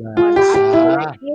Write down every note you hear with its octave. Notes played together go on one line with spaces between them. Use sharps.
F4
G4
G4
E4